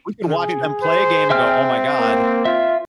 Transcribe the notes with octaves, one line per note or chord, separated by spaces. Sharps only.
G#4
C5
C4 E5 G5 F6
A#3
F4 E5